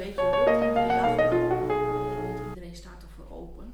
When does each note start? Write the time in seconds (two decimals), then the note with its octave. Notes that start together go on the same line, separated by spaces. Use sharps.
0.18 B2 C#5
0.33 C#5
0.47 A#3 D#5
0.62 D#5
0.75 B2 F5
0.90 F#5
1.04 B1 F5
1.19 D#5
1.32 B1 F4
1.51 F#4
1.61 B1
1.70 G#4
1.89 B1
2.17 B1